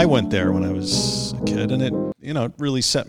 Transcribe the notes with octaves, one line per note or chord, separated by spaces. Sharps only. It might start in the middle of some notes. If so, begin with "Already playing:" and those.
Already playing: D3 F#3 A3
D3 F#3 B3
C2 B2 G#3
G#2 D#3 G#3 B3
D#3 G3 C4 F4